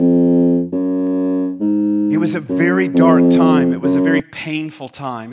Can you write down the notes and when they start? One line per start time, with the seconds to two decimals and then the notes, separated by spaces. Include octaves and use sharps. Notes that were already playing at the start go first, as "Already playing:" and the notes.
Already playing: F2
0.72 F#2
1.60 G#2
2.49 F#2
2.94 F2
3.83 F#2